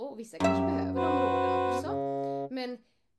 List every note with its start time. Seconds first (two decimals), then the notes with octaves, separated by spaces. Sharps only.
0.40 F#2 G4 E5
0.95 F#4 B4 C5
1.81 C#3